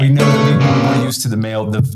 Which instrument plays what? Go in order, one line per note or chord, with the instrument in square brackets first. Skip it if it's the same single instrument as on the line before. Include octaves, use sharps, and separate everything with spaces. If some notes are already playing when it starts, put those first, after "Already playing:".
[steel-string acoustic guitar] G2 C#5 [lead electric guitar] A3
[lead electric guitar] C#3 A#3